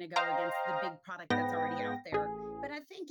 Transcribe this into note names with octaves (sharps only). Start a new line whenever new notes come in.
C5 D#5 F5 G5 A#5
G#2 B3 G5 A#6
A1 G#4